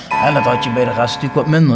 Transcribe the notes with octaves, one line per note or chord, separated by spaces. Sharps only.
C#2 A5 B5 D#7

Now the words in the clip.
En dat had je bij de rest natuurlijk wat minder.